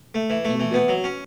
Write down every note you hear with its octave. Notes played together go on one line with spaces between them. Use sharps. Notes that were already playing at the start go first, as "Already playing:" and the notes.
A3
E3
A3
E3
B3
F#3
C#4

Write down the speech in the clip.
kinder,